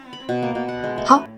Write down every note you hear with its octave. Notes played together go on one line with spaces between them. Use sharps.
B5
B2
A#3
B2
F#5
G#3
A3
B4